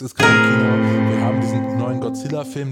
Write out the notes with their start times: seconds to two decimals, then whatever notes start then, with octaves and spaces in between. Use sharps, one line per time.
0.20 A2 C4 G#4 A#4